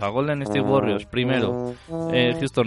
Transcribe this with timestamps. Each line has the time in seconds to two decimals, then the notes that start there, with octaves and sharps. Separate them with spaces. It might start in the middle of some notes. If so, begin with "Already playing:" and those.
0.45 G#2
1.19 B2
1.90 E3